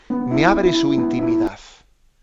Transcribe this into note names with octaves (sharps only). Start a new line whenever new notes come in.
B3
E4
E4
E4
B3
E4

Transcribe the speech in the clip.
me abre su intimidad